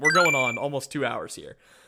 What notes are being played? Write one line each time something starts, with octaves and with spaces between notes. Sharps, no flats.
B6
G6
E6
F6
D7